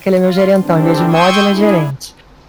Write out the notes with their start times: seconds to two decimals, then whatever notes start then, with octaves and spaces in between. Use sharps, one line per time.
0.12 F4
0.59 D3 E3 G3 C4 D4
1.11 G5 C6 C#6 D#6 E6 G#6
1.50 D4 E4 G#4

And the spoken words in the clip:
que ele é meu gerentão, em vez de mod, ele é gerente.